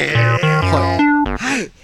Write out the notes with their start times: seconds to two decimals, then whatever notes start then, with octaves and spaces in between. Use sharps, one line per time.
0.15 A#2
0.43 D#3
0.62 F#2
0.99 D4
1.26 G1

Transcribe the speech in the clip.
はい、はい。